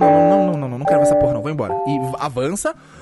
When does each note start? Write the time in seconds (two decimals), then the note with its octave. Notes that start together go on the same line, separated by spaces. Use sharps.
0.01 D4 A4 D5 G5
0.85 D4 A4 D5 G5
1.69 G4 F5 A5